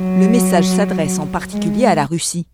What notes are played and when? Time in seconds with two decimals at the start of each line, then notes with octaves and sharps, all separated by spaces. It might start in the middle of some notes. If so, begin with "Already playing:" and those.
Already playing: F#3
1.52 G#3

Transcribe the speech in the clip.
le message s'adresse en particulier à la Russie.